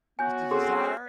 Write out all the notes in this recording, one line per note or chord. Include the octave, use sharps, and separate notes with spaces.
F#3 B3 F#4 G#5 G6
C4 C#4 G#4 A4 C6